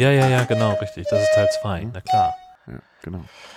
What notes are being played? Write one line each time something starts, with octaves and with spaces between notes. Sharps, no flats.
G5
D#5
D5
D#5
F#5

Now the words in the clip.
Ja, ja, ja, genau, richtig. Das ist Teil 2. Mhm. Na klar. Ja, genau.